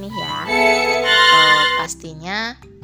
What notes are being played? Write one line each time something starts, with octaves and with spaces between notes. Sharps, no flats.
B5
B3 G#4 A4 E5 A5 C#7
B4 C6 F6 F#6 A6 A#6